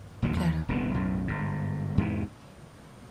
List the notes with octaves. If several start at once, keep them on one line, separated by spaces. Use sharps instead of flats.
A#1 D#2 D#3 F#3
D#2
D#1 C2 D3 B3
B1 F#2 A2
G1 G#2
E2 G#2 C3 E3